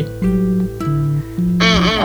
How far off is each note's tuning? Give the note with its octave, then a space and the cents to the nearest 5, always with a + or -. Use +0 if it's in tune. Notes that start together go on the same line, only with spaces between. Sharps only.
F#3 -5
D3 -15
F3 +20